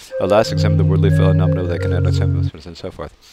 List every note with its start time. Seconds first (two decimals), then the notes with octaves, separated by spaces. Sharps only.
0.11 C5
0.44 F#2 D#3
1.10 C#5
1.45 C5
1.77 F#2 C#3 A#4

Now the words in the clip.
Alas, examine the worldly phenomena they can understand and so forth.